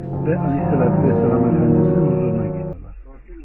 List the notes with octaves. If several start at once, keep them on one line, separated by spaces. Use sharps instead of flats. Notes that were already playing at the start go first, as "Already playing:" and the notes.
Already playing: F#1 F3
F2
F3
G#1
F#2
A#3
F2
D#3
F#3